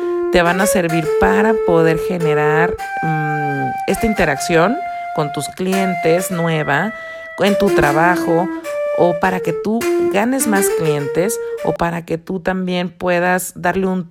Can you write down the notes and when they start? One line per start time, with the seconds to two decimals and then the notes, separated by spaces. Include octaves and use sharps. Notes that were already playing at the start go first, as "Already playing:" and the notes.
Already playing: F4
0.45 G4
0.59 C#5
0.89 F5
1.04 A4
2.20 A4
2.78 G5
3.88 G5
3.96 F5
4.16 G5
4.36 F5
5.72 F5
6.19 D5
6.31 E5
7.47 D5
7.67 F4
7.82 F4
7.86 E4
8.64 D5
9.24 A#4
9.43 A4
9.81 F4
10.40 D4
10.55 G4
10.69 A4
10.84 A4
10.99 A#4
11.58 D5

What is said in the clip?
te van a servir para poder generar mm, esta interacción con tus clientes nueva, en tu trabajo o para que tú ganes más clientes o para que tú también puedas darle un